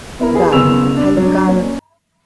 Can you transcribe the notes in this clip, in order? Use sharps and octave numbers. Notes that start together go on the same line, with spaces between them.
B3 E4 A#4
G4 G#4 B4
F#1 C#3 B3 E6 F7
D4
F#3 D4
A#3 C#4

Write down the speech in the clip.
が体感